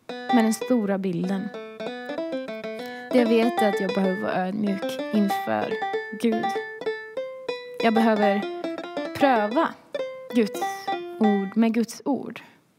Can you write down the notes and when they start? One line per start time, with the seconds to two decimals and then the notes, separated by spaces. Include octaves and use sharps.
0.09 B3
0.29 G4
0.61 B4
1.24 B3
1.54 A3
1.80 A3
1.86 B3
2.09 D4
2.18 E4
2.32 C4
2.48 A3
2.64 A3
2.79 B3
3.11 E4
3.18 D4
3.26 E4
3.42 F4
3.57 G4
3.73 A4
3.89 B4
4.04 A4
4.67 E4
4.82 C4
4.99 D4
5.15 E4
5.30 G4
5.62 B4
5.71 A4
5.82 G4
5.93 A4
6.32 F4
6.43 G4
6.55 A4
6.81 B4
6.86 A4
7.17 C5
7.49 B4
7.80 B4
7.96 G4
8.00 A4
8.16 A4
8.22 G4
8.42 F4
8.64 E4
8.78 E4
8.84 F4
8.97 D4
9.05 E4
9.21 G4
9.36 A4
9.51 B4
9.94 D5
9.99 C5
10.30 B4
10.54 F4
10.61 G4
10.87 G4
10.92 F4
11.24 G4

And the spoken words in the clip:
med den stora bilden. Det jag vet är att jag behöver vara ödmjuk inför Gud. Jag behöver pröva Guds ord med Guds ord.